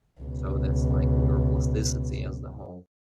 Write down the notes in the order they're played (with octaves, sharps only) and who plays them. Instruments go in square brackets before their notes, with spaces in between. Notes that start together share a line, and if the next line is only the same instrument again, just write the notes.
[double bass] C#2 B2